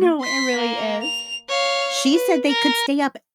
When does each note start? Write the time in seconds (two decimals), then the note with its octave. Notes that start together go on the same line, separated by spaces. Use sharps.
0.21 C6 B6
0.55 A#3
1.02 F7
1.48 C#5 F5
2.13 B4
2.47 A#4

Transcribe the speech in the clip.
know, it really is. She said they could stay up